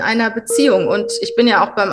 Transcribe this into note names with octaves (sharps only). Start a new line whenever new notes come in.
A#4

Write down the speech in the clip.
einer Beziehung. Und ich bin ja auch beim